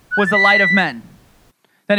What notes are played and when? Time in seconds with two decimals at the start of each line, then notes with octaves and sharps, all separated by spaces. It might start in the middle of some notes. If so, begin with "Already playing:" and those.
0.12 F#6
0.19 G#6
0.26 A6
0.34 B6